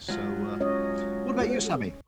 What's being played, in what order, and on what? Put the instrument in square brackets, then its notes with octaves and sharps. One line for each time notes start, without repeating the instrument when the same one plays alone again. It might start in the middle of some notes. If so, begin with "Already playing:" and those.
[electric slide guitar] F#3 G#3 F4
[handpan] C#4 C#5 D#5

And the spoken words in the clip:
So, uh, what about you, Sammy?